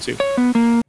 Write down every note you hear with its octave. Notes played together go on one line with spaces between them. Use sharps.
C#5
B3
A#3